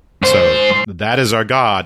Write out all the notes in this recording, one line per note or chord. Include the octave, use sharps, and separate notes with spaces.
G#2 C5